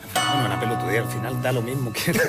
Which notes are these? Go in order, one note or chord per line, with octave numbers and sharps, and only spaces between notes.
B1 F#5 C#6 D#6 A6